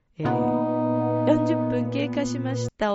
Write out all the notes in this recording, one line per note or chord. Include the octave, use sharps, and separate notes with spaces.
A#2 B3 D#4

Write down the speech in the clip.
えー、40分経過しました。